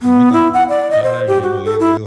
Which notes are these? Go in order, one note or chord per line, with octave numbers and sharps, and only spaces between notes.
B3
E4
F#5
D5
D#5
C5
G4
F#4
A4
E4